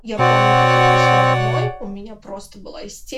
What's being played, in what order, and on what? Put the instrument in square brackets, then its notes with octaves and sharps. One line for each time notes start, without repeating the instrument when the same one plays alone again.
[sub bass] B2 [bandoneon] C4 [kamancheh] F#4 D5 [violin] C#5 F#5